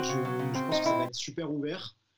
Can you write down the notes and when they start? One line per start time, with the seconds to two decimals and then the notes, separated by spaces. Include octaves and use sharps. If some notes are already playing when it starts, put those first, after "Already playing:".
Already playing: C4 F#4
0.09 C#3
0.25 F#3
0.39 C#3
0.55 C4
0.71 A2 D#4
0.86 C4 E4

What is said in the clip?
Je, je pense que ça va être super ouvert.